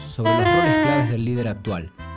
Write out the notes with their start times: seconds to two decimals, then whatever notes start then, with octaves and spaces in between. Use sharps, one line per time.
0.25 E4
0.39 F#4
0.45 F4
0.64 D#4
0.84 D4